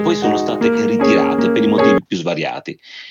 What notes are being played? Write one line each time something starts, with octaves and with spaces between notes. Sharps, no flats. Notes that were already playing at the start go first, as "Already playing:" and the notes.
Already playing: G#3
D#4 F#4
A#3
C#4 G#4 C#5
A#3
C#4 G#4 C#5